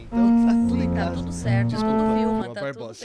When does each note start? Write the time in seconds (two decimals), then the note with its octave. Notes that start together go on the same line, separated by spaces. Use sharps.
0.13 A#3
0.63 F2
1.42 A#2
1.75 A3